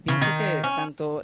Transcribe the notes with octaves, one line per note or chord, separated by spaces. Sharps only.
C#3
D#3
C#4